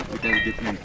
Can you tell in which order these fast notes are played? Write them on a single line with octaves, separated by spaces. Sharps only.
E7 D7 B6 A#6 G7